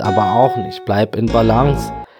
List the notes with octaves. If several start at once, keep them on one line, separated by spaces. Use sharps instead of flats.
F#4
A1 A#3 C#4